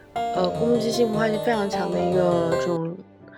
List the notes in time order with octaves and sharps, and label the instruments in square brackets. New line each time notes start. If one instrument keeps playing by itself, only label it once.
[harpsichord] A#3 [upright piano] F5
[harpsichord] F2
D#3
C3
F4
D#3
D4
A3
[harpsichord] G3 [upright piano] G5
[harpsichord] F2
[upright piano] F5
[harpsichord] D#3
[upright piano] D#5
[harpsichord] C3
[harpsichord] G4 [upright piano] C5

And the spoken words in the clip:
呃，攻击性、破坏性非常强的一个这种